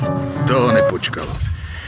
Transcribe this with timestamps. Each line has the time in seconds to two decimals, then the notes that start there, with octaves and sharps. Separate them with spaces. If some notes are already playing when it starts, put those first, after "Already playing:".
0.02 F#2 D5
0.36 D3
0.68 C#5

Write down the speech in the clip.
To nepočkalo.